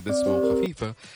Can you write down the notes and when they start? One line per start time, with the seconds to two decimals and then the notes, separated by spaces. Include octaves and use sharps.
0.09 C4 D5
0.26 G4 C5
0.43 C4 A#4